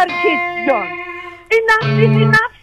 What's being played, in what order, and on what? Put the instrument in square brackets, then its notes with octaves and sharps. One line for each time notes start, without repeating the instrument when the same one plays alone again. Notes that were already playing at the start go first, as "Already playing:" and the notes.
[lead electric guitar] F4
[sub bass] C#3 [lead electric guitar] A3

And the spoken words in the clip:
our kids, John? Enough is enough